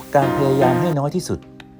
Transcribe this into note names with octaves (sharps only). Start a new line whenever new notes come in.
F#2 D#4 F4
F3 D#4 F4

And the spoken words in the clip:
การพยายามให้น้อยที่สุด